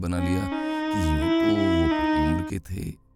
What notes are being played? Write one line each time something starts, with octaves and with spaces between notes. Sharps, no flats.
C#4
D#4
E4
E4
D#4